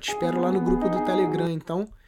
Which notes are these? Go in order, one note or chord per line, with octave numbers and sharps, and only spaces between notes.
G#4
B3
B3
B3
G#4
D#4
G#4
F#3
F#3